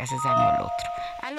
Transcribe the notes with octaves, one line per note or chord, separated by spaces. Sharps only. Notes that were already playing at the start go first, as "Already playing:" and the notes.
A#5
D#6
E5
F5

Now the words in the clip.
haces daño al otro. Al